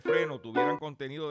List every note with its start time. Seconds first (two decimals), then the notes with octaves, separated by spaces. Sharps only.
0.05 F4 A#4 C#5
0.55 D4 F#4 B4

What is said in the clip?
freno tuvieran contenido